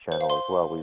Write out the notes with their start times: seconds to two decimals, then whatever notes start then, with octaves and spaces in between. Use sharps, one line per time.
0.12 C5
0.21 F5
0.30 C6